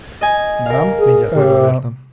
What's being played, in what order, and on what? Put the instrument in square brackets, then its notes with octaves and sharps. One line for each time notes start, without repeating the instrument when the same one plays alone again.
[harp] D#5 G#5
A#4 F5
[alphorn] G#4
G4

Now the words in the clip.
Nem. Mindjárt uh,